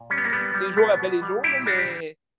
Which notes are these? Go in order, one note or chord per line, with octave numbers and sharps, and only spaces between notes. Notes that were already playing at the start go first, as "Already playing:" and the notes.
Already playing: A#2
G3 C#4
B3
A#3
G3 B3
G3
B2 B3
B2
G3
A#2 E4 G4
G3 D4 F#4
G4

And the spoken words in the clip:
des jours après les jours, là, mais